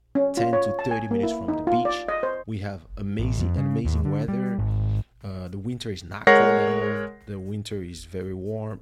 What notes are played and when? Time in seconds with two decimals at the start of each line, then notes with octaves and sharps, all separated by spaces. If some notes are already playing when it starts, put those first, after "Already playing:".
0.15 C#4
0.37 F4
0.53 C#5
0.79 A5
0.91 G#5
1.11 A#3
1.23 E4
1.48 D#4
1.67 F4
1.85 D5
2.08 D#5
2.23 C5
3.19 A1
3.38 F2
3.57 C#3
3.85 D#2
4.05 D3
4.28 G3
4.59 G#1
6.27 G#3 A#4 C#5 F#5 A#6 C7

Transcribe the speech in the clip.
10 to 30 minutes from the beach. We have amazing amazing weather. Uh, the winter is not cold at all. The winter is very warm.